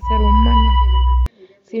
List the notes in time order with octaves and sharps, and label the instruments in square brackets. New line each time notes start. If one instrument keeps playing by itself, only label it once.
[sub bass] B1 [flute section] B5